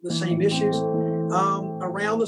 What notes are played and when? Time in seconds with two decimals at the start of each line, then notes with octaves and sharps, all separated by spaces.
0.10 E3
0.31 A2
0.51 C4
0.72 A3
0.93 E3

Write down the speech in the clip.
the same issues um, around the